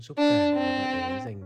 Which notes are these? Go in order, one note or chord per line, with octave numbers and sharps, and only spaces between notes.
D4
C4